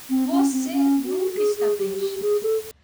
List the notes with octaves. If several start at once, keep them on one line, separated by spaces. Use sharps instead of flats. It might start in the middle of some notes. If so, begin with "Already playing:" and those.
C4
C#4
C4
C#4
F#4
G#4
G#4
G4
G4
G#4
A4